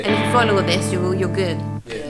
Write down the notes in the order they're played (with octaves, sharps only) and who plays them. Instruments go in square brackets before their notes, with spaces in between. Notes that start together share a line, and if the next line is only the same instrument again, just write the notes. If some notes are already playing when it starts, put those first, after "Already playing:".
[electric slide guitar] G#2 D3 A3 D4 E4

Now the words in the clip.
And if you follow this, you're you're good. Yeah. Yeah.